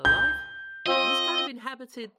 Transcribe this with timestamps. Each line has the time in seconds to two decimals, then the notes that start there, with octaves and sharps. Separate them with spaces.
0.05 G6
0.86 C4 F4 D#5